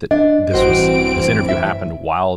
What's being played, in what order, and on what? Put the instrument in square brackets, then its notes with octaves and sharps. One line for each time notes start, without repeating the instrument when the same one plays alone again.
[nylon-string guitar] D4 [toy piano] D#5
[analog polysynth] A1 G2 E3 [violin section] C4 D7 [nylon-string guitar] F#4 C5
[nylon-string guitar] E5